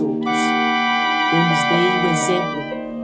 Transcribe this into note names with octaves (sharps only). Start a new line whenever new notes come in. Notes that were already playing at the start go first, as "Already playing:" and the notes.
F#5 G5 B5 D6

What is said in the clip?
outros. Eu lhes dei o exemplo